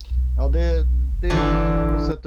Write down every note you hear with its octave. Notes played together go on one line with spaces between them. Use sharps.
B1
G1
G1 D3 E3 D4
A1